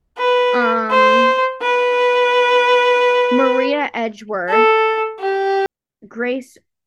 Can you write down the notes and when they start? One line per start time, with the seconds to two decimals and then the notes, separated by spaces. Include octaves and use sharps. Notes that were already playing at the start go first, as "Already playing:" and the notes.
0.18 B4
0.90 C5
1.61 B4
4.49 A4
5.20 G4